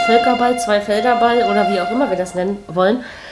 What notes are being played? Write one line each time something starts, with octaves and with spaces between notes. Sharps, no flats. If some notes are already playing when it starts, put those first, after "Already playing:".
Already playing: F5
F5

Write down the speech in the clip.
Völkerball, Zweifelderball oder wie auch immer wir das nennen wollen.